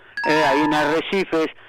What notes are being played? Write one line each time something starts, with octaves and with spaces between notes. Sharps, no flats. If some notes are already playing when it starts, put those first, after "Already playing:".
G#6
A#5
A6
B5
A5